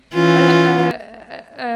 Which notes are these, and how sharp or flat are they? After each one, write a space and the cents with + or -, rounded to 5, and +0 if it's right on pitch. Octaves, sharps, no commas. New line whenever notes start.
E3 +0 C#4 +0 F4 +0